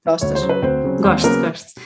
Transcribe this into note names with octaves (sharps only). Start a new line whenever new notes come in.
D2 C#5
C5
C#3 F#3
B4
D2 C4 C5
C#3 F#3
D#2 C4 C5
C#3 F#3 A#3 B3 A#4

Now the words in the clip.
Gostas? Gosto, gosto.